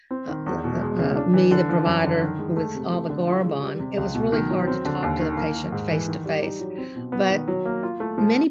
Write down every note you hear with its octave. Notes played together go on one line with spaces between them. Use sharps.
C4
D#3
E2
B2
G#3
C#3
D4
E3
D3
F3
F#2
D3
D#3
G#3
A3
C3
A3
D3
F4
G#3
G3
C3
C#2
B2
D#3
F#3
C4
D3
D#2
D#3
A#3
D#3
G#2
E3
D#3
G3
D#4
F#3
C4
B2
B3
D#3
F#3
A#3
F4
A3
F3